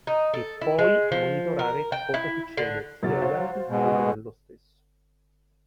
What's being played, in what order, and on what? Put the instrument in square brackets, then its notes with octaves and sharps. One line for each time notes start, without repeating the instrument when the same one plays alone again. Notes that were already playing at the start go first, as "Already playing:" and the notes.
[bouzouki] D#4
A4
E4
G#3
F3
A#4
G5
E4
D3
[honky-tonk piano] B1 C#3 A6 [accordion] F#3
[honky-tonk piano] F#4 C5 F5
[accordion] G#2 B2
[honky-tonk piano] F#4 G#4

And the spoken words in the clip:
e poi monitorare cosa succede sia ai dati che al modello stesso.